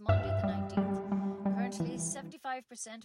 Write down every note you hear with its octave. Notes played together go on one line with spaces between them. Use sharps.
G2 E5
G3
G3
G3
G3
E3